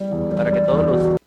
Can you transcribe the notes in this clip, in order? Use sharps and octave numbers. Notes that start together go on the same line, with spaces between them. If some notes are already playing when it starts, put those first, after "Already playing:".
Already playing: G3
E2
G3
G3
E2
B2